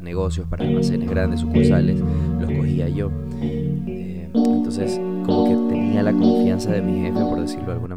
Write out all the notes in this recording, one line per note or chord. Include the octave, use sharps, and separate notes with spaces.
E2
D3 F#3 A#3
E2
D3 F#3 A#3
E2
D3 F#3 A#3
E2
D3 F#3 A#3
F#3
A#3 D4 F#4
F#3
A#3 D4 F#4
F#3
A#3 D4 F#4
F#3
A#3 D4 F#4
A#2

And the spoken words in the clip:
negocios, para almacenes grandes, sucursales, los cogía yo. Eh, entonces, como que tenía la confianza de mi jefe, por decirlo de alguna